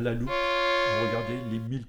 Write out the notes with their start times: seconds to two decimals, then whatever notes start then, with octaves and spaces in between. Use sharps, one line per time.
0.29 F4 C#5